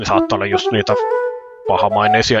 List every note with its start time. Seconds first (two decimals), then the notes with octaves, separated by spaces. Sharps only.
0.13 E4
0.51 F#4
0.64 G4
0.89 B4
0.99 A4
1.11 B4
1.65 A4
1.77 C#5
1.91 E5
2.04 F#5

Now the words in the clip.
ne saattaa olla just niitä pahamaineisia,